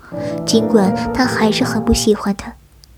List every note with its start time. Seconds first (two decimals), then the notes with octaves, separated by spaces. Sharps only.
0.11 A2 E3 D4 D5
0.30 E4 E5
0.48 A2 E3 D4 D5
0.61 A#3 A#4
0.74 A#3 A#4
0.86 A#2 A#3 A#4
1.05 A4
1.23 A2 E3 G4
1.61 A#2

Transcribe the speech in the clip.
尽管他还是很不喜欢他，